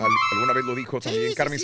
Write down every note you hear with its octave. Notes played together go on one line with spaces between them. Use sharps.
C#6
D6
C6
E6